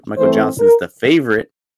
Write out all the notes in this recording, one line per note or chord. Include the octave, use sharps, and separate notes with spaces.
E3 A3 C4 C5
A#4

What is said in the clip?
Michael Johnson's the favorite.